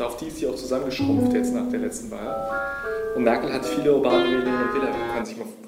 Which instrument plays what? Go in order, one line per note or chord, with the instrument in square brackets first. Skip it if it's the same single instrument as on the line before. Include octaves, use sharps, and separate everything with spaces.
[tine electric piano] G#2 C#4
B3
[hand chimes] C#5 E5 G5 D#6 E6
C#6 F6 G#6
G#4 A4 E5 D6 G6
G4 D5 D6
C4 C#4 D#4 B4 D#5 F#5
[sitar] F4
G#3
A#2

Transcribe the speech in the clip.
Auf die ist sie auch zusammengeschrumpft jetzt nach der letzten Wahl. Und Merkel hat viele urbane Wählerinnen und Wähler. Kann sich mal,